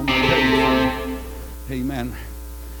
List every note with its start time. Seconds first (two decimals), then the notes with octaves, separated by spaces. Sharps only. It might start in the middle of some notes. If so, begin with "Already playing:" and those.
Already playing: D#4
0.09 C3
0.23 C3 A4
0.52 A4